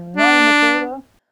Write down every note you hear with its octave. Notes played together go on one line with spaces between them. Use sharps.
D4